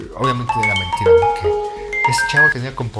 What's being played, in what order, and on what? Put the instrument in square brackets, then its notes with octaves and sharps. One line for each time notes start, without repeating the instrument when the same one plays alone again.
[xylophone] C#6
A5
C#7
G7
A#5
A#4
G#5
G#4
C7
A#5
G6
G#6